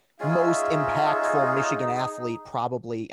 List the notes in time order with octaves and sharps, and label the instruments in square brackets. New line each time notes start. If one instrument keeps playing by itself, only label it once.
[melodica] G#3 C#4 F4 [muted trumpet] D#4 [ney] G#4 [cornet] E5